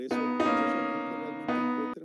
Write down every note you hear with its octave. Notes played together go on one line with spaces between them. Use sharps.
B3 D#4
D#4
A#3 C#4
B3 D#4